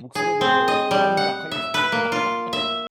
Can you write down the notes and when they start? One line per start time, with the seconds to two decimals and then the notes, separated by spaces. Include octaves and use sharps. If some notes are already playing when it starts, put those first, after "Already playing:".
0.15 G#4
0.41 C4
0.68 D#5
0.91 G3
1.17 F#5
1.51 E5
1.74 B4
1.92 A#3
2.12 F4
2.53 E5